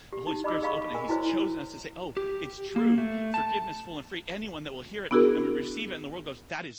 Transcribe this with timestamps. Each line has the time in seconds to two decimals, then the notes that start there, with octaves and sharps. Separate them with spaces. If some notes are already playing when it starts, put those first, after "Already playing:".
0.13 G4
0.27 D#4
0.44 D#5 B5 D6 E6
0.62 G#4 D#5 F5 B5 C#6
0.94 A#4 G#5
1.09 E4 F#4 C5 C#5
2.17 G4
2.76 A#3
2.98 A3
3.34 A5
5.11 B3 D4 E4 F#4 G#4 A#4